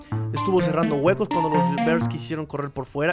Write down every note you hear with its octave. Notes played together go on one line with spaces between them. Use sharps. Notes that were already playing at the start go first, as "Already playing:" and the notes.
Already playing: D4
A2
D4 C6
F3
A3
C3
D4 A#5
A5
F3 A#5
A#3
A#2